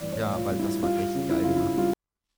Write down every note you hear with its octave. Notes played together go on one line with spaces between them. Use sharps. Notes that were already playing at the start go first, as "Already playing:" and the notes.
Already playing: A2 E3 G3 D5
C#5
A2
F4
G3
E4
G3 F4
C#3
E4
C#3 F4
E4
G3 F4